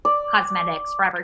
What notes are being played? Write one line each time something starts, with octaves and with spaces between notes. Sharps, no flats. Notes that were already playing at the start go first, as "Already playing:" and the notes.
D5